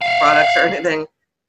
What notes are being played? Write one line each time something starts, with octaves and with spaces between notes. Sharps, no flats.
E5 F5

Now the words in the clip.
products or anything,